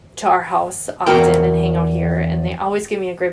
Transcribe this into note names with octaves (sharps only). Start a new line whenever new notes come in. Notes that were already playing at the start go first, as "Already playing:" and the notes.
E2 F3 F#4 A#4 G5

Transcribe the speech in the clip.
to our house often and hang out here and they always give me a great